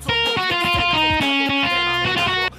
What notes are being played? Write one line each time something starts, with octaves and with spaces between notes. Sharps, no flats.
A#4
F#4
F4
F4
F4
D#4
C#4
C#4
F4
F#4
F4
F#4